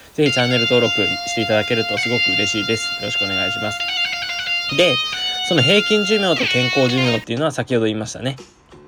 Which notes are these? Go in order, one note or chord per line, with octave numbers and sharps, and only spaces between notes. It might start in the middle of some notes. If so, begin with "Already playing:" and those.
F5
F#5
F5
F#5
F5
F5
F#5
F5
F#5
F5
F#5
F5
F#5
F5
D#5
F#5
F5
F#4
F#4
F4
D#4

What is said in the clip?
ぜひチャンネル登録していただけるとすごく嬉しいです。よろしくお願いします。で、その平均寿命と健康寿命っていうのは先ほど言いましたね。